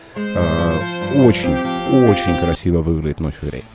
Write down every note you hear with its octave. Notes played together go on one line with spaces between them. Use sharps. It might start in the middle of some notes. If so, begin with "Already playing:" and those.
G#3 C5
G2
F3
F3
G2
F3
C4 G4
F3
C4
F4
C4